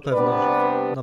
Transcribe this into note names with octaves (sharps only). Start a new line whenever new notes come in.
C3 G3 B3 D4 B4 D5